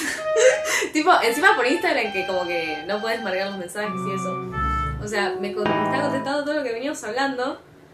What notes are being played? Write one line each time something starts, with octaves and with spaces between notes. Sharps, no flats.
D#5
A4
G5
G5
C3 F#3 D6
C2 A#2 D3 A4
F#4
A2 E3 D#4 G4 B5